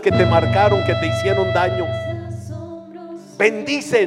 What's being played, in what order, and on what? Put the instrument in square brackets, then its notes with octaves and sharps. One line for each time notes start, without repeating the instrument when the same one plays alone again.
[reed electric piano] F#2 A#2 [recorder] E5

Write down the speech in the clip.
que te marcaron, que te hicieron daño. Bendice,